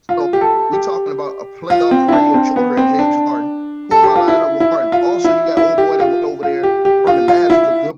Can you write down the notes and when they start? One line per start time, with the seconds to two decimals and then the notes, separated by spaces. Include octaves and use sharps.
0.09 F4
0.33 G4
0.41 A4
0.73 G4
1.70 F4
1.91 C4
2.08 E4
2.12 D4
2.34 C4
2.56 B3
2.77 C4
2.99 D4
3.91 A4
4.03 G4
4.16 F4
4.28 E4
4.60 E4
4.92 F4
5.24 E4
5.57 E4
5.78 G4
6.00 F4
6.43 F4
6.63 G4
6.85 G4
7.07 F4
7.28 F4
7.50 E4